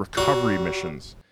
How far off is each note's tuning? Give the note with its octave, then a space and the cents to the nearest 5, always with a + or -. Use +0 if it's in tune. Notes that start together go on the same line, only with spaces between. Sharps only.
G3 -45 F#4 +0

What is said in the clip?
recovery missions,